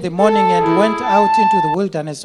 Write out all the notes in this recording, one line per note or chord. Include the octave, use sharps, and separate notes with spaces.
A4 A5
E4 G#4
A5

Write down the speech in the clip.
the morning and went out into the wilderness